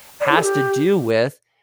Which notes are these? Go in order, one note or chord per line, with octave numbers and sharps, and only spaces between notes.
D5
C#5
E4
A4
G4